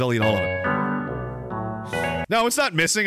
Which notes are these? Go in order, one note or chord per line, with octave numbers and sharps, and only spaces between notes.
F#2 C#5
D3 G3 B3
B1
A2 F#3
E2 B4
C#5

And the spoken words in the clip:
I'll eat all of it. No, it's not missing.